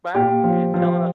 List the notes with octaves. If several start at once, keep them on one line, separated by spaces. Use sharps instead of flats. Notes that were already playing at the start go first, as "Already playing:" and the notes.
A#2 G4
F3
F3